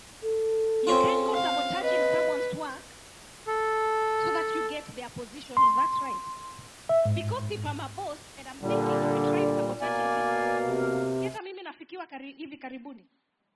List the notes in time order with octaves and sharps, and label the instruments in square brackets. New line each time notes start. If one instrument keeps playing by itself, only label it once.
[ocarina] A4
[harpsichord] C4 C#4 F4
[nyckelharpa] F5
[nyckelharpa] B4 [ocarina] D#5
[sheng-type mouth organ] A4
[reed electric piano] C6
E5
G#2
[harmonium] A#2 G3 [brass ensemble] D3
[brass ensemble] B2 A#3 F5 [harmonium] D5 G#5
[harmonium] C3